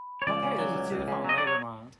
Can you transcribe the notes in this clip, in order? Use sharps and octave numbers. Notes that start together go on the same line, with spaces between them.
C#5
C#2 D5
C#3
F#3
C#2
C#2
C#3
F#3 D#5
D5
C#5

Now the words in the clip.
然后他也是街访类的吗？